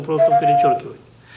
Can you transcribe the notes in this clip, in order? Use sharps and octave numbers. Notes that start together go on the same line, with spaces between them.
E5
F5
F5